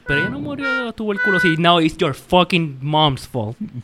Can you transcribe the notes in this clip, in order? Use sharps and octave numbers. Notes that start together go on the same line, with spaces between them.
B4
A#4
B4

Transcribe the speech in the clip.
Pero ella no murió de tuberculosis. Now it's your fucking mom's fault.